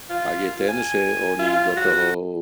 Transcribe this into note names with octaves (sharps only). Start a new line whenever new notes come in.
F4
G#5
F4
F#4